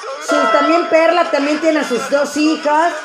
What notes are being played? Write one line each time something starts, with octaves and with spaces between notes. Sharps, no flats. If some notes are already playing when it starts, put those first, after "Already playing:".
C5 E5 F5